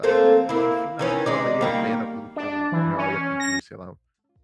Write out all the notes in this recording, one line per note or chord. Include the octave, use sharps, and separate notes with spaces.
A3 A#3 C4
A#3 E4
D#3 E3 C#4
G#3 D#4 D5
D#3 G3 A#3
D4
E3
C#4
A#6